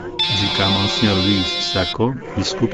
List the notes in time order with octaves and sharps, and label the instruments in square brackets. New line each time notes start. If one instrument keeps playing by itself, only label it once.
[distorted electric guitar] F4 A5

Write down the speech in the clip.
Říká monsignor Luis Sako, biskup